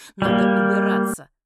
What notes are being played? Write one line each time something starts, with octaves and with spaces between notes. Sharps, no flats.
G3 A#3